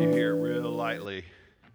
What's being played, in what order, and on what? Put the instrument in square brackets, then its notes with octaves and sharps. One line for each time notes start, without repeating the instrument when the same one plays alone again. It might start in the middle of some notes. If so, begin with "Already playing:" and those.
Already playing: [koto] E3 D4